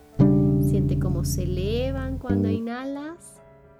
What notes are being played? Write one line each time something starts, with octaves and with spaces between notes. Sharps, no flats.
E1 C#3 G3 D4
G2